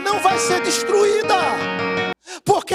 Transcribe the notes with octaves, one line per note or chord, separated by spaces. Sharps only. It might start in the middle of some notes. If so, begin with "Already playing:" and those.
Already playing: C#4
D#4
A#3
C4
D#4
C#4
F#3
A#3
F#4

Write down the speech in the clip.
não vai ser destruída, porque